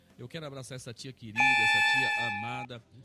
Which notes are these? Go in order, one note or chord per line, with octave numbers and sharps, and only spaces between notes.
G#5 A5 D7 D#7